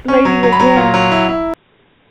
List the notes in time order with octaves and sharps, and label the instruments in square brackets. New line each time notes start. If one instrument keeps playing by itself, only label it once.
[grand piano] C#4
F#3
F#3
B5
F#3 A#5
A#2
F#3
E4
E4